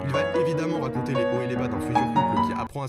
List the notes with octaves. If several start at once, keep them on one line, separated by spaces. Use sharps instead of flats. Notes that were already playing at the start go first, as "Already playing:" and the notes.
Already playing: F#2
E3 C#5
B3 B4
D#3
A#3
B2
B3 C#5
B2
E2
D#3
A#2 G#5
F#3 A#5
D#2 B5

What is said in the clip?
Il va évidemment raconter les hauts et les bas d'un futur couple qui apprend à